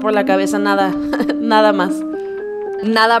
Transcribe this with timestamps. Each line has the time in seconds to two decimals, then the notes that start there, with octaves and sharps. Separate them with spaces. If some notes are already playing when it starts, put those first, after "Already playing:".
Already playing: C4
0.27 D4
0.81 D4
1.87 D#4
2.13 G4
2.40 G#4
2.66 G4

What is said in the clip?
por la cabeza nada, nada más. Nada